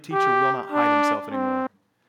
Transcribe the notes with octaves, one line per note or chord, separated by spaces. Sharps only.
G4
D4
C4